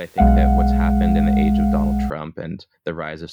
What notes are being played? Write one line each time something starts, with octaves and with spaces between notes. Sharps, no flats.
B1 G#3 F5 F#5